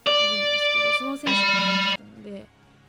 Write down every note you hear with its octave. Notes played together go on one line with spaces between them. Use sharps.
D5
D5 B5